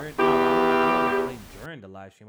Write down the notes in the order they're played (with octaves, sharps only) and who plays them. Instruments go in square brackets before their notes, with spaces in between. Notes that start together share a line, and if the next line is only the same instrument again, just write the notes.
[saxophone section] E2 G4